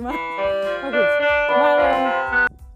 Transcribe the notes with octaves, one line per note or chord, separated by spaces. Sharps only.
E3
G3
F3
D4
D4
B3 D4
F3
C4
C3
B3